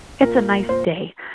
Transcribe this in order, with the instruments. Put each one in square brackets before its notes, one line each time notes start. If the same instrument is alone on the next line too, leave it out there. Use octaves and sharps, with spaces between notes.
[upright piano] A#2 A#4
A#2 C5